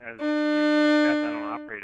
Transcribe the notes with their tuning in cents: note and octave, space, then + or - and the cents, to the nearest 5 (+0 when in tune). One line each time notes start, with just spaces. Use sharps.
D4 +35